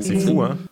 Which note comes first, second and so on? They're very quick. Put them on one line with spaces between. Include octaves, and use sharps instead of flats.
F#3 E3 G3